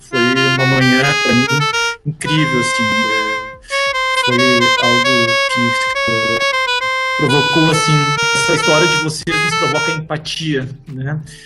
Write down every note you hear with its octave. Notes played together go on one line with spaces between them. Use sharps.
F4
F4
F#4
G4
G#4
A#4
A4
A#4
B4
C5
C#5
C5
C5
B4
C5
C#5
C5
B4
C5
C#5
C#5
C5
C#5
C#5
C5
B4
C5
B4
A4
A#4
A4
A#4
G#4
A4
A#4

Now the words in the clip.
Foi uma manhã, para mim, incrível. Assim, uh, foi algo que é, provocou assim essa história de vocês nos provoca empatia, né?